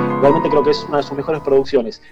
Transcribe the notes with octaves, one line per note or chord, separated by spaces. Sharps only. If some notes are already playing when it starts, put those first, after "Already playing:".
Already playing: C#3 F3 G#3 B3 C#6
C6
B5
A#5
B5